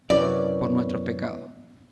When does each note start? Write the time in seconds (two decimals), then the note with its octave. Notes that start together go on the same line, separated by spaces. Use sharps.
0.10 F#2 C3 E4 B4 C#5 D5